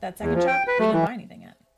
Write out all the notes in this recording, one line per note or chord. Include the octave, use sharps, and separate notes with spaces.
E2
F3
G5
B4
A3
E3